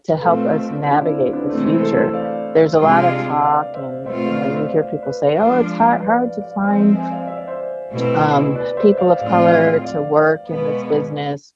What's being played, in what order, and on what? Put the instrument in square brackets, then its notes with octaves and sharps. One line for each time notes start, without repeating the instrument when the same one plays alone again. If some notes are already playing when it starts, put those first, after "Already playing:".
[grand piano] B4
[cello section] B2 A3 C4 [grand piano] F4 A4
[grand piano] D4 F4
C4 E4
B3 D4
[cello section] C3 E3 G#3 [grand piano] A3 C4
[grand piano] C4 E4
A4 C5
A4 C5
D5 F5
[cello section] C3 G#3 D4 F4
[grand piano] D5 F5
C5 E5
[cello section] B2 A3 C4 F4 [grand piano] C5 E5
[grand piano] D5 F5
D5 F5
C5 E5
D5 F5
B4 D5
[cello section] F3 G#3 D4 F4
[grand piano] B4 D5
D5 F5
D5 F5
D5
[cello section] F3 G#3 C4 [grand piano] C5 E5
[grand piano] C5 E5
E5 G#5
D5 F5
E5
D5
C5 E5
[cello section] B2 A3 C4 E4
[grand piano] B4 D5
C5 E5
D5 F5
[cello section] A2 F3 G#3 C4 F4 [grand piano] D5 F5
[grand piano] D5 F5
[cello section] B2 G#3 B3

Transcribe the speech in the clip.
to help us navigate the future. There's a lot of talk, and you know, you hear people say, "Oh, it's hard hard to find um, people of color to work in this business."